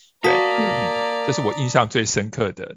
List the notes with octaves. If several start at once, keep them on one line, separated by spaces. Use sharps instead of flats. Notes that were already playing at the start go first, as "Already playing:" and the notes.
F#4 A#4 D5 F5 A5 A#5 D#6 B6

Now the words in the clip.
对，嗯嗯，这是我印象最深刻的。